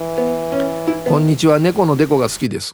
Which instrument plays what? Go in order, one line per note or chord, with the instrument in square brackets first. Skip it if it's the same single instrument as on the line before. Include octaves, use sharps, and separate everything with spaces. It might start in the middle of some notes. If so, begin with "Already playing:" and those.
Already playing: [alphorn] E3
[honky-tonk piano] B3
C#4
E4
B3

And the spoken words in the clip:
こんにちは猫のデコが好きです。